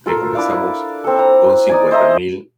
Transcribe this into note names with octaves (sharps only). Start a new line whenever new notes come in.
F4 A4 A#4
D4 E4 D5 F5
C4 A4
A#5
D#4 D5 G#5
C5 D#5 E5 A#5